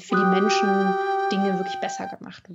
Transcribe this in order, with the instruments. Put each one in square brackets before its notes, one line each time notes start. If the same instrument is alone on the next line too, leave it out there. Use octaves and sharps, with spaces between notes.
[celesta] F#4 D#6 F#6 [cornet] G4 [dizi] G5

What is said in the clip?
für die Menschen Dinge wirklich besser gemacht